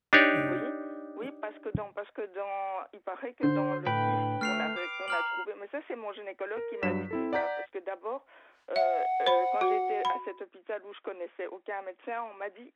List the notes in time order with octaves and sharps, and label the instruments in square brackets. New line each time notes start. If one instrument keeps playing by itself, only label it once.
[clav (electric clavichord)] D4 D#4 G4 C#5 D5
[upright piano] D3 [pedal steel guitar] C5
[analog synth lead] A2 [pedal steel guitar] B4 G5 B5
[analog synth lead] A3 [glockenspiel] F6 C7 F7
[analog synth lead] D6
[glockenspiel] A#5 F6 F#7
[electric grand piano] A#4
G2 F#3 B6 E7
C4 E4 A4
D5 F#5 A#5 G6 B6
[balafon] E5 [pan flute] F#5
[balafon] C5 B5
F#4
B5